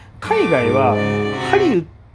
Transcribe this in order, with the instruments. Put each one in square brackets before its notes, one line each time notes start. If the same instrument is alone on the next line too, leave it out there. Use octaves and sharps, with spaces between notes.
[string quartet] F#3 A3 D6
[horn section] G#2
[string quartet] C#3 F#4 D5
C3 F#4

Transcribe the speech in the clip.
海外はハリウッ